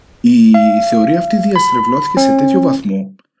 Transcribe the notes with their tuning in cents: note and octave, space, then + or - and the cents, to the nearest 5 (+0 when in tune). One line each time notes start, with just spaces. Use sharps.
F5 -40
B5 +25
C#4 -45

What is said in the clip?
Η θεωρία αυτή διαστρεβλώθηκε σε τέτοιο βαθμό